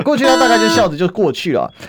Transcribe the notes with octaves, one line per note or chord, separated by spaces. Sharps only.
E4 F#6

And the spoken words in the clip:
过去他大概就笑着就过去了。